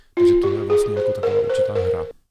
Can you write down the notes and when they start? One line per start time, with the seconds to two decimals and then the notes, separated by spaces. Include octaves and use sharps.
0.17 F4
0.43 G4
0.70 G#4
0.97 C5
1.23 A#4
1.50 C5
1.75 A#4